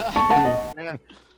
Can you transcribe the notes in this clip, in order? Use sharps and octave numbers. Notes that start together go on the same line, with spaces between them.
A5 C#6
F#5 A5
D#5